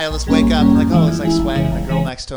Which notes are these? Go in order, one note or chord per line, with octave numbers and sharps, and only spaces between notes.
A#1
G#2 G3 A#3 C#4
A#1
G#2 G3 A#3 C#4
F2
E3 G#3 E4
F2
E3 G#3 E4
G1
F2 C#3 E3 G#3
G1
C#3 E3 G#3